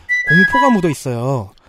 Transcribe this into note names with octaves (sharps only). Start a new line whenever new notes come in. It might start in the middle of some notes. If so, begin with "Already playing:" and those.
B6
G#6
B5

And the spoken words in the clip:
공포가 묻어 있어요.